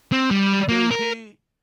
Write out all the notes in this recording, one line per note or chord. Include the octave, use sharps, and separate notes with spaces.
C4
G3
A#3
A#4